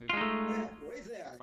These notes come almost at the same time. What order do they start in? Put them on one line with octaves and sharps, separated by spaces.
F4 G#3 D#4 A3